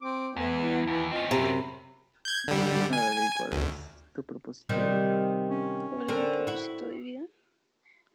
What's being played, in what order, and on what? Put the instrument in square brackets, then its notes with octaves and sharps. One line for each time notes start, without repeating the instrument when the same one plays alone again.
[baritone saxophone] C4 [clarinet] D6
[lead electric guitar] E2 [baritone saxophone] B3 [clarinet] G#5
[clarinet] E4
[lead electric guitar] D#2 [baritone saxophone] E3
[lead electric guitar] C4 C#4 [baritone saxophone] F4 [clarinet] D#5
[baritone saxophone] F#2 [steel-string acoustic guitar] C3 [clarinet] B5
[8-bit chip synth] G6 G#6
D3 G3
G#5
D2
[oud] C3 D#3 G3
[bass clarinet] C#4
[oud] D3 C4 A#4
E4 F#4